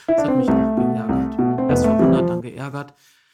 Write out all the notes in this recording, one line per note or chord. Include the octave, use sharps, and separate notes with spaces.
E4
D4
C4
B3
C2 A3
B2
C2
B2
C4
F1 B3
A3
F2 C3 E3 G3
F3